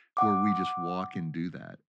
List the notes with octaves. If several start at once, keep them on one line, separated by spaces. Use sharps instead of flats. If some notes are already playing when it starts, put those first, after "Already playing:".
F#5 D6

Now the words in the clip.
where we just walk and do that.